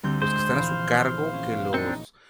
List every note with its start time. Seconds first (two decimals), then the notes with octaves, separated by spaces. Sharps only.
0.03 D2 G3 C4 G6
0.22 G#3 C5
0.54 A#1 E3 F5
1.33 C#4
1.74 C4 D4 D#4 D#6 C#7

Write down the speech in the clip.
los que están a su cargo, que los,